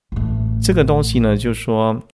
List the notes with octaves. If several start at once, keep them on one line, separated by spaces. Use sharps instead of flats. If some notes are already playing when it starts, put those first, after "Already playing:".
A1 A3